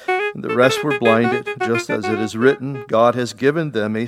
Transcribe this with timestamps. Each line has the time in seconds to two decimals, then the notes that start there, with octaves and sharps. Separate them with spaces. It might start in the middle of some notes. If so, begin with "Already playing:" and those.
0.08 F#4
0.19 G#4
0.49 A4
0.63 G#4
0.69 A4
0.76 G#4
0.91 G#4
1.05 G#4
1.24 F#4
1.33 G#4
1.46 G#4
1.61 F#4
1.75 F4
1.89 D4
2.04 F#4
2.12 F4
2.17 F#4
2.41 A4
2.46 G#4
2.74 G#4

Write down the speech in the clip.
and the rest were blinded, just as it is written God has given them a